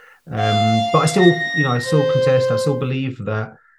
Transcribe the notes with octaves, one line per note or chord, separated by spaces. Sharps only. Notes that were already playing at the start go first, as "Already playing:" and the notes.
F5
A#6
C5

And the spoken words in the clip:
Um, but I still, you know, I still contest, I still believe that